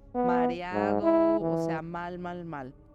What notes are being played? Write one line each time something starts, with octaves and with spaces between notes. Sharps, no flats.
B3
G#2
E4
E3